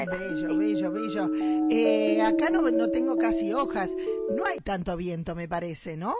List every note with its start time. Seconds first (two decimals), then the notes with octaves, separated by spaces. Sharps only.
0.07 C#5 F#6
0.30 D#4
0.51 D#4
0.74 C#5
0.96 A4 E6
1.18 D#4
1.41 D#4 F#5
1.62 D#4
1.85 C#5 D#5
2.07 E4
2.29 E4
2.51 E4
2.73 C#5
2.95 E4
3.18 E4 E5
3.40 E4
3.62 F#4
3.84 F#4
4.06 A4
4.28 C#5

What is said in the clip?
del año, Bello, sí. bello, bello. Eh, acá no, no tengo casi hojas. No hay tanto viento, me parece, ¿no?